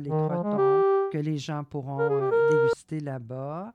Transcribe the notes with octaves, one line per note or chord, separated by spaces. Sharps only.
D#3
F3
G#3
G4
A#4
G#4
G4
A#4